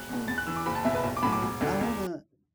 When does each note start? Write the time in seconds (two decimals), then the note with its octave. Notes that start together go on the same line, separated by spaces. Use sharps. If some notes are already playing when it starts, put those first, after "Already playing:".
Already playing: E1 F#6
0.09 E2 B2
0.28 E2 A6
0.38 F#6
0.47 E3 E6
0.56 D6
0.66 F#1 B5
0.75 A5
0.85 E2 B2 E5
0.94 B4
1.04 B1
1.17 D6
1.23 A2 F#3 B5
1.32 D6
1.42 E1
1.61 D2 D3
1.80 E2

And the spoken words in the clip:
嗯。然后呢，